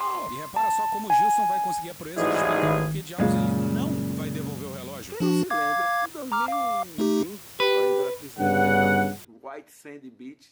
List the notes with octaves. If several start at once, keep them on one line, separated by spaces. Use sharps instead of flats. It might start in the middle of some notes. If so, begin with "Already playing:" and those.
C6
A5
G#5
A1 G#2 E3 F#3 G3 D#4 E4 G#4
G#1 D#3
F#2 A#2 C#3 G#3 F5
F3 D4 F#4
F5 D6 G#6
A#5 D6 F6
F5 D6
A3 D#4 G4
G4 B4
G1 G2 C#3 F#5